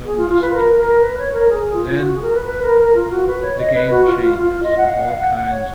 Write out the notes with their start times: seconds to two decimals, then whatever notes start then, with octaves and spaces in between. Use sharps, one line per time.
0.05 G#4
0.17 F4
0.29 F4
0.41 B4
0.53 A#4
0.77 A#4
1.01 B4
1.18 C#5
1.33 A#4
1.49 G#4
1.73 F4
1.89 F4
1.97 F#4
2.15 G#4
2.22 A#4
2.34 B4
2.45 B4
2.62 A#4
2.78 A#4
2.94 F4
3.10 F#4
3.27 B4
3.42 C#5
3.59 D#5
3.74 B4
3.90 F#4
4.06 F4
4.22 F4
4.39 F4
4.63 D#5
4.77 F#5
4.86 F5
4.95 F#5
5.03 F5
5.19 F#5
5.34 F#5
5.50 C#5